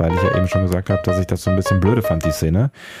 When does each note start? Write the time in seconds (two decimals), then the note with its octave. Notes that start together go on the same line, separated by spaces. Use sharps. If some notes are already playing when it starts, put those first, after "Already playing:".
0.10 A#4
0.17 C5
0.25 C#5
0.33 D#5
0.52 D#5
0.90 D#5
1.09 D#5
1.47 D#5
1.66 C#5
1.85 A#4
2.04 D#5
2.23 D#5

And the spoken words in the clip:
weil ich ja eben schon gesagt habe, dass ich das so ein bisschen blöde fand, die Szene,